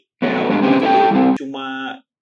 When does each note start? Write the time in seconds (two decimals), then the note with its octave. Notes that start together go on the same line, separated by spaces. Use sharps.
0.22 F#3 A3 B3
0.50 G#3 D4 G4
0.62 C4 C#4 G4 G#4 B4 C5
0.82 E4 A4 D#5 G5
1.11 G3 C4